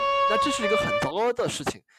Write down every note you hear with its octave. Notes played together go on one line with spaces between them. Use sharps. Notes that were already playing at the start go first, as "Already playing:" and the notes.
Already playing: C#5
D5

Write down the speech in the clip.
那这是一个很糟糕的事情。